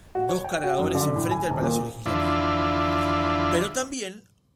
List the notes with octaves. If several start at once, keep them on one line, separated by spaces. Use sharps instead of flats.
F#4
C#5
G5
F#4
F#2
D3
A2
G#5
D#1
A#2
F2 D3 E3 D4 E4 F4